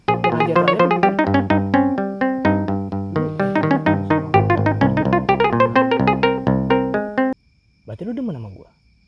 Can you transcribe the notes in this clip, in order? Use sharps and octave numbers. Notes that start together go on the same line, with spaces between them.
A#1 G#4
G#4
A#2
G#4
F3 C5
C#5
F3 C5
G#4
G3 G4
D#4
G2
C#4
G2 D#4
C4 C#4
G3
C4
G2 D#4
G2
G2
D#3
G3
D#4
D#3
C#4
G2 D#4
D#3 D#4
G#1 G4
F4
G#1
D#4
C2 C#4
D#4
C2
F4
C2 G4
A#4
G#4
A#2
C5
C4 C5
A#4
C2
G#4
C4 A#4
C2
C4 A#4
G#3
C4